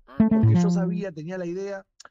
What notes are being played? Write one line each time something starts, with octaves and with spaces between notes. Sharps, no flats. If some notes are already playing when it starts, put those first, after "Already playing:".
A3
A3
A2
F3